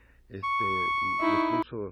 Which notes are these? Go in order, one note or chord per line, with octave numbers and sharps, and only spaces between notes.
C#6
D#4 E4